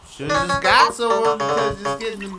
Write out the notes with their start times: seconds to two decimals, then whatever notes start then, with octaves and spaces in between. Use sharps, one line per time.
0.30 D4
0.35 C#4
0.49 C#4
0.64 C4
0.79 A#3
1.10 G3
1.25 D3
1.40 C#3
1.49 D3
1.58 C#3
1.85 C#3